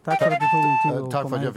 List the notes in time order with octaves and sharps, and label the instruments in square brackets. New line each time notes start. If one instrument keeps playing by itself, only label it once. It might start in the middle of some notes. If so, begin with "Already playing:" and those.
[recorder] G5
D#5
F5
A5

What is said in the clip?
Tack för att du tog din tid Eh, att Tack komma för att jag hit.